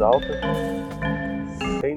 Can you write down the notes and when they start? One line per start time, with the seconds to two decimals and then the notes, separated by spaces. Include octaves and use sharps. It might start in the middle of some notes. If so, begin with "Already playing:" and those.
Already playing: F#3 C4
0.13 C5
0.22 C#5
0.33 C5
0.42 D#3 G#3 C#4 A#4
1.01 D#3 G#3 C#4
1.61 F#3 C4 G#4